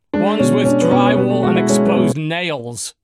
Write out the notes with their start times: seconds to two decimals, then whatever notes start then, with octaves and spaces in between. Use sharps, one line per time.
0.14 G#3 D4
0.39 B2 C#4
0.65 C#4 D4
0.81 B3
0.91 B2 C#4
1.07 C#4
1.17 B2 B3
1.30 A3
1.43 G#3 F#4
1.56 E4
1.69 G#3 C#4
1.86 B3
1.96 B2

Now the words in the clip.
Ones with drywall and exposed nails.